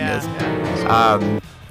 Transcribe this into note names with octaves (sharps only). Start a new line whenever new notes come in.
E3 C4
B2 D#3 E3 F#3 G3 A3
F3 F#3 A3 D4
A2 A#4 C6
E3 G3 A3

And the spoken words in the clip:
yeah, is. yeah. All the. Um,